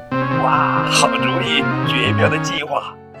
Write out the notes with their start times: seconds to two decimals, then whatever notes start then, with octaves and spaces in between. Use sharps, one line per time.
0.11 C3 C4
0.22 C#4
0.31 D#3 C4
0.54 C3
0.76 D#3
0.97 A#3
1.19 C3
1.40 A#3
1.46 G4
1.59 C3 F4
1.71 D#4
1.83 D#3 C#4
2.05 G#2
2.26 D#3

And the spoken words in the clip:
哇，好主意，绝妙的计划，